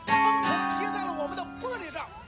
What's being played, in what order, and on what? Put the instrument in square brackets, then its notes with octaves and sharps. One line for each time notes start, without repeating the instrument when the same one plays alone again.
[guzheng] G#3 C#4 C#5 [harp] A5 A#6 C7
[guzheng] G3 D#4 F#4